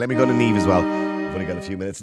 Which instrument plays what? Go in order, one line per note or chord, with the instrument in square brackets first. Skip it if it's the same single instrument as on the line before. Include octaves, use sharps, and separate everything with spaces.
[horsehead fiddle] G3 D#5 [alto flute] D#4